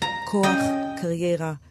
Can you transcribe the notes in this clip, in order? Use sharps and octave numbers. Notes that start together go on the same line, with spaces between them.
A#5
C#4 D#5 G5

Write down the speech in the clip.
כוח, קריירה,